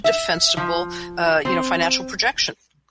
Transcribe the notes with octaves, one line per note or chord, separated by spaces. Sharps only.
E5
F3
C4